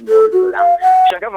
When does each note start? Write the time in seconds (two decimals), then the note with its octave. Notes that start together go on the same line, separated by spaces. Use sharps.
0.08 A4
0.33 F#4
0.57 F5
0.82 F#5